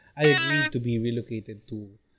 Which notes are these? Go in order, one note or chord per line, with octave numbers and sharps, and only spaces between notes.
F#4
E4
D#4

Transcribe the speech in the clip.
I agreed to be relocated to,